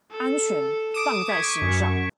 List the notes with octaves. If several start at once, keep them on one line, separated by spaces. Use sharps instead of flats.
A4
D6 D#6 D7 E7
C#6 G#6 B6
F#2